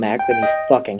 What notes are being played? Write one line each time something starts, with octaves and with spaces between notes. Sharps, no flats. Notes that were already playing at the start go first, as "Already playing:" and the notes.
G5
G5
D#5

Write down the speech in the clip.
Max, and he's fucking